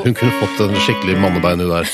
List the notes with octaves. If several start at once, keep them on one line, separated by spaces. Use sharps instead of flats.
C#4 A#4 C#5
G#3 B4 C#5
D3 D4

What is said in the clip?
hun- kunne fått en skikkelig mannebein, hun der.